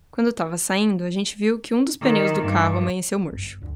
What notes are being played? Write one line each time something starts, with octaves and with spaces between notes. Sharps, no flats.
D#3
G2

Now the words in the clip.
Quando estava saindo, a gente viu que um dos pneus do carro amanheceu murcho.